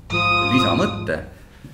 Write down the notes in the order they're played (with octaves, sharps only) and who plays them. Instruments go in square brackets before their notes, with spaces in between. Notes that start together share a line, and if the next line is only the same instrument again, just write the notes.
[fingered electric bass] G#2 [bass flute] F3 [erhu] D#6